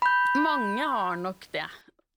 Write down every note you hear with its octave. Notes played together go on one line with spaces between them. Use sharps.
B5 G6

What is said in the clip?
Mange har nok det.